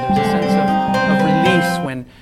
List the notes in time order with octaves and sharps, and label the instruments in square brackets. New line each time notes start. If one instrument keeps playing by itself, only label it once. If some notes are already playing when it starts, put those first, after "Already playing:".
Already playing: [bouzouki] C4
[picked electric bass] G3
[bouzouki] D3
[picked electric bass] G#3
G3
[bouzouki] C4
[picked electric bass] G3
[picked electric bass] G3 [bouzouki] D#4
[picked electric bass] G3
[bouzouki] C4
[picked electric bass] G3
[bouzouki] B4
[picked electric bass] G3
[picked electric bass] F3 [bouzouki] C4